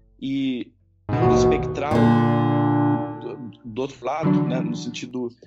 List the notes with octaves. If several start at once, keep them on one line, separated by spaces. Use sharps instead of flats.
G#2 B2
A1 D#2 F#4
A#2 D3
D3 E3 F#3 D4